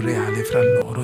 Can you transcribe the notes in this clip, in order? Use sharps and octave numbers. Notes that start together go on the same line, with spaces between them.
E4
F#4
G4
A4
B4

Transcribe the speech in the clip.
reale fra loro.